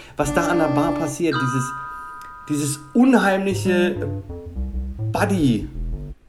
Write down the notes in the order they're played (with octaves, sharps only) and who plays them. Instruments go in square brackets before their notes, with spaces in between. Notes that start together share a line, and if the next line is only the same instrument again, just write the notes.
[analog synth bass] G1 [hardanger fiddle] D4
[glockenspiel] B5 D#6 F6 G6
[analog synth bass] G#2
G3
G2
F2
C2
C2
A2
G#2
G1
E1
G1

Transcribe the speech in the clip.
was da an der Bar passiert, dieses, dieses unheimliche Buddy,